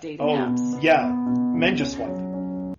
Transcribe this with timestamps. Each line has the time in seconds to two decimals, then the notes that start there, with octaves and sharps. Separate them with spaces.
0.19 B3
0.46 B2
0.73 B3
0.99 B3
1.26 B2
1.53 C#2
1.80 C#4
2.06 F#3
2.33 C#4